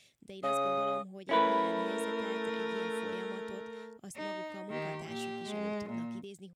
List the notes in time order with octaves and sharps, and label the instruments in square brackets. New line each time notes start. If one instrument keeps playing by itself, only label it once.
[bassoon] C#3 [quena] D#6
[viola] A3 A#4 [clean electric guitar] C#4 E4 B4
[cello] D#4
D#3 G4
A#2 G4
G#3
A#2